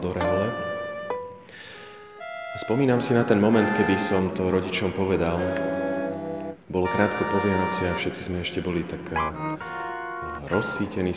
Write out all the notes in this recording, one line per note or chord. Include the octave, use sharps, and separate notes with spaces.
D4 F4 D5
B4
G#4
E5 F5
E3 C#4
G#4 F5 G5 A5
G2 E3 C#4
A#4 D5 A#5 D6
G#5 B5 C6 D6
D#3 D#4
F4 F#4 A#4
F6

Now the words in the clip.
do rehole. A spomínam si na ten moment, kedy som to rodičom povedal. Bolo krátko po Vianociach, všetci sme ešte boli tak rozsítený